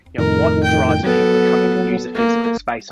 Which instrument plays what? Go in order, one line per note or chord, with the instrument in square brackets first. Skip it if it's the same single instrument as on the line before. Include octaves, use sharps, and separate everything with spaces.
[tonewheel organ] F2 A2 D#3 [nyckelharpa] A#4
[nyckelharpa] G5
[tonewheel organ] F#3 [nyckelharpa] B3 A4
[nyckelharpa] A#3